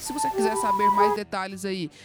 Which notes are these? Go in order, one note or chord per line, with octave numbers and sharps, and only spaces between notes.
A5
G4
B5
B5
G#4